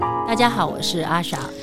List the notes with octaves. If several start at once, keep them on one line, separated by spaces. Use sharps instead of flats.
G#5 A#5 B5 D6